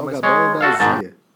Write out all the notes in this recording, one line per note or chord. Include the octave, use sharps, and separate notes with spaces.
G#3 C#5
F#4 A4 F5
G#2 D#3 A5